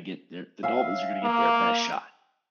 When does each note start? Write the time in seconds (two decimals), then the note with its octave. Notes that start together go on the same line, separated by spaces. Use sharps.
0.63 E5 F5 G#5
1.24 A#3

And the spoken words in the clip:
get their, the Dolphins are going to get their best shot.